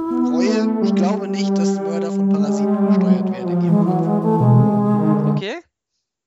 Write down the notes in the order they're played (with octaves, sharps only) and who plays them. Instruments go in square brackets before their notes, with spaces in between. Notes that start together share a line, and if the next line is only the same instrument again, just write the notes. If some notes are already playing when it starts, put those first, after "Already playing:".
Already playing: [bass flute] E4
[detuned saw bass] B3
A3
G3
[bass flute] G#3
[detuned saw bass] F#3
F#3
F3
[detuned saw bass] E3 [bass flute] G#3
[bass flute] F#3
G#3
A3
[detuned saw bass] B2 [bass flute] G#3
[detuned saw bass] C3
D#3
D3